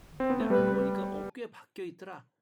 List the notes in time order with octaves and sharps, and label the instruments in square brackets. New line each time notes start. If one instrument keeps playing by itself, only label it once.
[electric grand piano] C4
B3
A3
[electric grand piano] G3 [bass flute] B4